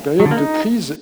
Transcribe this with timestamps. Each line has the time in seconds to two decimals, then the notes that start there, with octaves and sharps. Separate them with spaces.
0.20 F#3
0.25 D3
0.31 A#3
0.37 D#4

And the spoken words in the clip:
période de crise